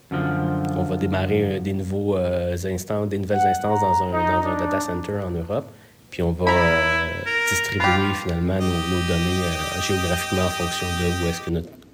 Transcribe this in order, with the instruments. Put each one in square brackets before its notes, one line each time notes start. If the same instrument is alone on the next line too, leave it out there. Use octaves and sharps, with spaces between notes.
[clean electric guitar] F#2 D3 F3
[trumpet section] F#5
A#5
D#4
D4
[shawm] E4 [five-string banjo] A#5 B5
[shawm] A#4
[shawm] F4 [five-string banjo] G4 B4
[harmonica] G4 D#5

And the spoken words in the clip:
on va démarrer des nouveaux euh, instances, des nouvelles instances dans un, data center en Europe, puis on va euh, distribuer finalement nos, données euh, géographiquement en fonction de où est-ce que notre